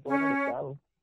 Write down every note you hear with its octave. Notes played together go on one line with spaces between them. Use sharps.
C#4